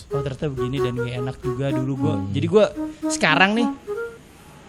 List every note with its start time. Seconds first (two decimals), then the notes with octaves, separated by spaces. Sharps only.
0.11 G#4
0.57 F#4
0.77 F#4
0.97 A#4
1.16 G#4
1.43 F#4
1.69 D#4
1.96 C#4
2.76 D#4
3.02 D#4
3.28 C#4
3.56 C#4
3.87 G#4
3.95 A#4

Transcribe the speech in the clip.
Oh ternyata begini dan gak enak juga dulu gue Hmm. jadi gue sekarang nih